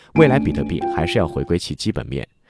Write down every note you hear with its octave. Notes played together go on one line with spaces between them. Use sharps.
A1 A3 D4 G#5 D7 D#7
F4 G5